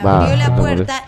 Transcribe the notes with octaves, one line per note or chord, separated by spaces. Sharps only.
A2
D#3
E2
E3
B2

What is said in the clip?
Va, abrió la puerta